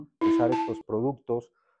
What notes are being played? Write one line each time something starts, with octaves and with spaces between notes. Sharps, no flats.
E4
A5